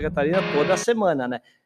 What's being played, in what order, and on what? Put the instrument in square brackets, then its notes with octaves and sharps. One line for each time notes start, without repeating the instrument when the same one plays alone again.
[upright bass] E3 F#3
[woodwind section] C#3 G3 F#4 [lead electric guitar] F3 G#3